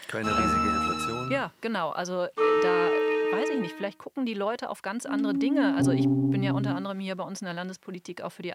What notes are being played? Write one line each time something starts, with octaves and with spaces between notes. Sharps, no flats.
D#2 E6
D#4 A4 D6 E6
C#4
C3